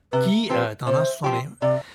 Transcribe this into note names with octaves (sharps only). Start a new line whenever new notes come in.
C3 B4
F3 C4 G4 B4
C3 C5
F3 C4 G4
C3 D5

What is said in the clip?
qui, euh, tendance 61, euh,